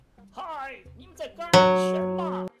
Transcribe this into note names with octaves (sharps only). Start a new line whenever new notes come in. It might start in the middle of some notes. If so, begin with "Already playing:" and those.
F#3